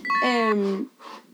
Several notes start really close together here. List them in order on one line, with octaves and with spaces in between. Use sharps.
B6 C#6 A6